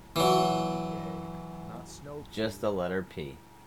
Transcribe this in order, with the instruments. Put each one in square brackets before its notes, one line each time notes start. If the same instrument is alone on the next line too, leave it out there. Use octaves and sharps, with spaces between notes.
[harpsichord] E3 F#3